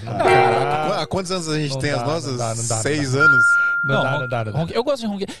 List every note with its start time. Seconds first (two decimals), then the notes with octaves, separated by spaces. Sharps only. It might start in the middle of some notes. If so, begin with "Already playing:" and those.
0.25 F#4 A#4 E5 F5 G5
3.20 F6